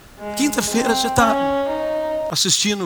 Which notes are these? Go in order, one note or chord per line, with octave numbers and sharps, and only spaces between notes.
G#3
C4
C#4
D#4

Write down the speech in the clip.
quinta-feira você está assistindo,